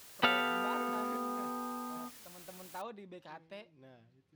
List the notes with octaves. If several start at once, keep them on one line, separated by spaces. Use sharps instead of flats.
B3 G4 A4 F5